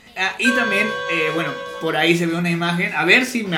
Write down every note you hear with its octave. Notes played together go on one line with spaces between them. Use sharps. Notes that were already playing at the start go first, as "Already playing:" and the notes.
B4 C#5 G6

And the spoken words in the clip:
ah, y también, eh, bueno, por ahí se ve una imagen, a ver si me